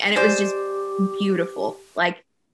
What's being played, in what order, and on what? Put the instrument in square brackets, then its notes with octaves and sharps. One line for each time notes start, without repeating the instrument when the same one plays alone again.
[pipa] G#3 C5 D5 [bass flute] G4